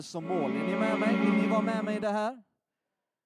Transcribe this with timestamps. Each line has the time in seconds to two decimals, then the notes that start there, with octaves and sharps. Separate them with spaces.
0.21 F#3 G3 A3 C#4